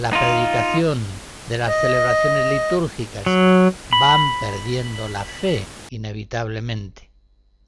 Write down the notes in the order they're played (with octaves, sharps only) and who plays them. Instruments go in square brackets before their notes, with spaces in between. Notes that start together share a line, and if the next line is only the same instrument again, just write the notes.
[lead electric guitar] D#4 F4
[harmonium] D#5
[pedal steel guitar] F#3
B5